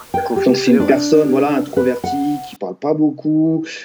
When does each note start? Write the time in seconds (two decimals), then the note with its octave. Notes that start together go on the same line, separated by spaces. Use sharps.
0.14 G5
0.36 G4
0.80 D4
1.77 B4
2.04 F#5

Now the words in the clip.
Donc c'est une personne voilà introvertie qui parle pas beaucoup.